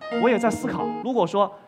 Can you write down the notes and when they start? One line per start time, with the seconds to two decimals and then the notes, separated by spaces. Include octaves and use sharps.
0.01 D#5
0.11 A#3 F5
0.29 A#3
0.45 D#3
0.63 D#3
0.79 A#3 G#4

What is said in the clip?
我也在思考，如果说